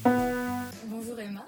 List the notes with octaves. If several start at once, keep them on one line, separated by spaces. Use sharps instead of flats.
B3